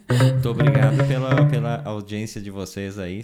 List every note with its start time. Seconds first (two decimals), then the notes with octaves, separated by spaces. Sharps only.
0.10 B2
0.20 C3
0.60 D3
0.67 C#3
0.75 C3
0.83 C#3
0.99 C#3
1.31 C#3
1.37 D3